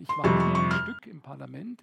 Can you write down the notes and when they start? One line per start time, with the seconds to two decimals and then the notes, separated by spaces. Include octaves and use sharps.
0.09 C6
0.24 F2 C3 G3 C#6
0.40 C#6
0.55 C#6
0.71 F6